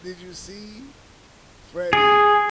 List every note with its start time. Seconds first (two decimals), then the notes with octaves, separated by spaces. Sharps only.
1.93 G#4